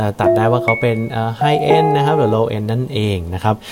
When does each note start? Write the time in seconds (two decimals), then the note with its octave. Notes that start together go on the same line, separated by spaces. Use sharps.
0.23 F4 E5
0.68 C#7
1.41 F5 F#5
1.70 G#4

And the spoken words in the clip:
ตัดได้ว่าเขาเป็น high end นะครับ หรือ low end นั่นเองนะครับ